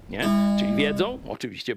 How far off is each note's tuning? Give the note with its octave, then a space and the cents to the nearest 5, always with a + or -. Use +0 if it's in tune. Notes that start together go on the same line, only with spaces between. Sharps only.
G#3 -45 E4 +0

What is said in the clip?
nie? Czyli wiedzą, oczywiście